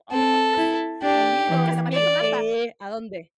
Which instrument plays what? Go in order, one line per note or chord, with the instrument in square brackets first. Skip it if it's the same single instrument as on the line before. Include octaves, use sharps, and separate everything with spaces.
[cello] C4 [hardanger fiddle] A4
[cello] E4
[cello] D4 [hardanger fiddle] G4
[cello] E3
[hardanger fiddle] D5